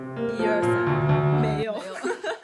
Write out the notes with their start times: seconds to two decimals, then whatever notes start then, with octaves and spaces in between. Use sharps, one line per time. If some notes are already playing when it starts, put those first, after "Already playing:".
Already playing: C3
0.16 A#3
0.39 F3
0.62 A#2
0.87 D2
1.09 D2
1.33 D3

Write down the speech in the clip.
一二三，没有。